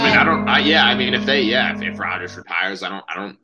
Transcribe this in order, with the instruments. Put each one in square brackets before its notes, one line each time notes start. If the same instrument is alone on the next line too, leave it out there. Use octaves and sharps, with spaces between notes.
[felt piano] G1 C7 [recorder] G#3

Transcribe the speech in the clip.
I mean, I don't. I, yeah, I mean, if they, yeah, if, if Rodgers retires, I don't, I don't,